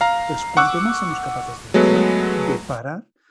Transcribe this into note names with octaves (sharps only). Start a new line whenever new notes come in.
F5 A#5
F#5 C#6 D6 E6 F#6
F#3 G#3 A3 B3